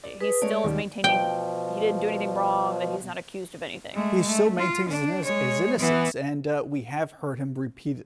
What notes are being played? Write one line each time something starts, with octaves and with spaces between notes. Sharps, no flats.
D5
G#4 B4 D#6
G#3 A3 C#5 D5
D#2 D#3 G3
B2 F3 G5
G#3 A3
A3
F4
D4
G#3 C#5
E3 B3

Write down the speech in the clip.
he still is maintaining he didn't do anything wrong, that he's not accused of anything. He still maintains his innocence, and uh, we have heard him repeat.